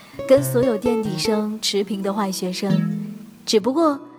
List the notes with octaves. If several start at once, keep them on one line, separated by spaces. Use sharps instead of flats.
C#5
C3
C#5
A4
D#3
A4
E3 G#3 A#3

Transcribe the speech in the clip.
跟所有垫底生持平的坏学生。只不过